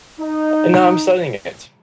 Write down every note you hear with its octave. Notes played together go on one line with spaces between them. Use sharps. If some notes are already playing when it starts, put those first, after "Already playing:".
D#4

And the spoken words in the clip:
and now I'm studying it.